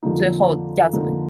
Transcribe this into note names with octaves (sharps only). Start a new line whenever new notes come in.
F2 D3 F3 A#3 D#4
F2 D3 F3 A#3 D#4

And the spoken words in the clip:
最后要怎么